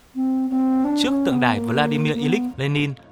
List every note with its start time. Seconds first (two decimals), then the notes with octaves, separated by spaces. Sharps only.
0.15 C4
0.50 C4
0.84 D4
1.08 C#4
1.31 B3
1.54 A#3
2.14 A#3
2.23 B3